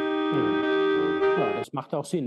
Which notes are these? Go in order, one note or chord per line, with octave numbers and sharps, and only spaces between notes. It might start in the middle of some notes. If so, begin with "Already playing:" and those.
Already playing: D#4 G4
D2 D3 F3
D#4 G4
F2 D3 F3
D#4 G4
F4 G#4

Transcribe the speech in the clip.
Hm. Ja, das macht auch Sinn.